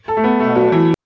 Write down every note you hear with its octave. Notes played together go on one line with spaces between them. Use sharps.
A4
A3
B3
A3
F#3
E3